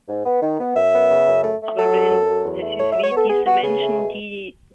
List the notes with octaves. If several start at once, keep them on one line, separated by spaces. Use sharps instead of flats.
G#2
B3
D#3
B3
F#2 E5
B3
C#3
F#2
A3
A3
F#3 A4
F#2
F#2
F#3
E2
A3
A2 C#5
F#3 E5
C#5
B3 A4
B3 G#4
B3 F#4
C#3 G#4
A3
B2